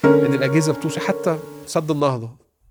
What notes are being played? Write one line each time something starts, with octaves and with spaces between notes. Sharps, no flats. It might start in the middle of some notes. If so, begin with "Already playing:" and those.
D3 C#4 A#4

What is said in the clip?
إن الأجهزة بتوصي حتى سد النهضة.